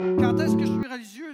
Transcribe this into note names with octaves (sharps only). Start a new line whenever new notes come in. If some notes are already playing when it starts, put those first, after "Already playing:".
Already playing: F#3
A2
A3